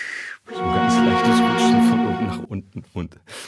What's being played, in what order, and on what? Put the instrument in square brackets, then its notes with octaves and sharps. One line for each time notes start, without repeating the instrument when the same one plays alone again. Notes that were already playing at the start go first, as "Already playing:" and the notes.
[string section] F3 A#3 F#4